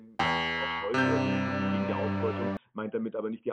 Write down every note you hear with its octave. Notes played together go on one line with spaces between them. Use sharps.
E2 G5
G2 C3 G3 G6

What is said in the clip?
also auch Scholz oder so richtet sich gegen die Ausbeutung, meint damit aber nicht die